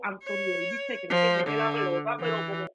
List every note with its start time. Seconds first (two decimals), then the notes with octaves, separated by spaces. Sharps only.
0.23 C#5
1.10 F3
1.46 D3
2.20 E3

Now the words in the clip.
Anthony Davis se cree que mete la pelota, pero como,